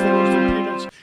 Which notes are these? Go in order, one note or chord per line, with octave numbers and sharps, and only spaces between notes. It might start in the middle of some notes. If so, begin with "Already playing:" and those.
Already playing: G3 C4 F4 C5